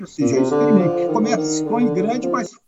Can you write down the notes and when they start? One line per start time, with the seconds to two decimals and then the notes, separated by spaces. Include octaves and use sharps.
0.21 A#2
0.36 C3
0.51 D3
0.79 F3
1.08 D#3
1.23 D3
1.37 D#3
1.66 D3
1.80 D3
1.95 D3
2.09 D#3
2.23 F3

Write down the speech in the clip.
ou seja, experimente. Comece. Sonhe grande, mas